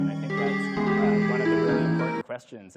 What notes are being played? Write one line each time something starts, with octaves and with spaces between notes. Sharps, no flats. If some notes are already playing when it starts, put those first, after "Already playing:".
Already playing: D#3 G3 C#4
G4
G#4
G4
E3 G#3 B3 G#4
G4
G#4
G4
E4
E3 A#3 C#4 D#4
E4
A#4